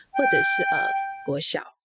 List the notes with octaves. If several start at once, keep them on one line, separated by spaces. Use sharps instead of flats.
G5